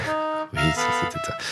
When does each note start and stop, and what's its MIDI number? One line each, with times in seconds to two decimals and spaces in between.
0.06 0.42 63
0.57 0.73 76
0.57 0.73 77
0.57 0.73 82
0.57 0.73 89
0.77 1.07 59
0.77 1.07 69
0.77 1.07 77
0.77 1.07 83
1.14 1.36 76